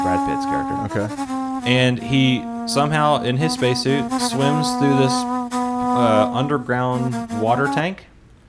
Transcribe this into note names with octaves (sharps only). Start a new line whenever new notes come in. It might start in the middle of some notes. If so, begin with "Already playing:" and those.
Already playing: C#4
E4
D#4
D4
C#4
C4
B3
A#3
B3
C4
B3
A#3
C4
B3
A#3
B3
B3
A#3
A#3
A#3
B3
C#4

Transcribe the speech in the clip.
Brad Pitt's character Okay. and he somehow in his spacesuit swims through this uh, underground water tank